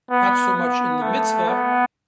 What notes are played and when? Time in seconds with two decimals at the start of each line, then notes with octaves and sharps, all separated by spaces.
0.11 B3
0.57 B3
1.02 A3
1.48 B3